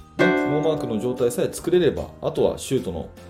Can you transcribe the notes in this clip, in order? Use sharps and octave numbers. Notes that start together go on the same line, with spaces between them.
D4 F#4 C5 E5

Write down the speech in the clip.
ね、ノーマークの状態さえ作れればあとはシュートの